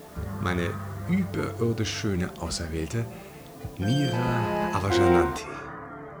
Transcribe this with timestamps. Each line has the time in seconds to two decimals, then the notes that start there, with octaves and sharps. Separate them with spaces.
0.16 D2 G2
3.82 F3 G6
4.13 G#3 G#5 A5 B5
4.90 F#3 C4 F4 A#4 C5 F5 F#5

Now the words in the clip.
Meine überirdisch schöne Auserwählte, Mira Avajananti.